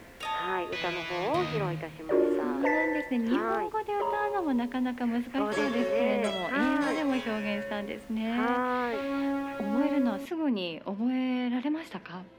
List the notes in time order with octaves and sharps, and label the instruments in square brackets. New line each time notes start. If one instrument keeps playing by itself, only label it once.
[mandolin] C#5 D#5 A5
[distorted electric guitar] E4 B4
[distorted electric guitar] D#2 [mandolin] D#5
[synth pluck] D4 F4 F#4 A#4 C#5 D5
B4 C5 D#5 A5 A6 B6
F4
G#4 C#5 A#5 B5
[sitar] C3 A4 C#5
E5
A#3 C4 C#4
C#3
[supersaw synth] C#4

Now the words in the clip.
はい、歌の方を披露いたしました。そうなんですね。日本語で歌うのもなかなか難しそうですけれども、ね、英語でも表現したんですね。はい。覚えるのはすぐに覚えられましたか？